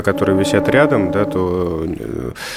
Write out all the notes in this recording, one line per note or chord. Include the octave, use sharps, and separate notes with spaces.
D#3 C#4 D4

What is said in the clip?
которые висят рядом, да, то э,